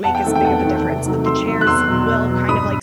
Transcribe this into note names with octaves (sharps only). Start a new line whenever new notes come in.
E2 F#5 A5
G5
D#3 A3 C4
G5
E2 F#5 A5
D#3 A3 C4
C3
D#3 F#3 A3
C3 C6 E6
D#3 F#3 A3
F#6
E2 C6 E6
B2 F#3
E2
B2 F#3
G2 B5 D#6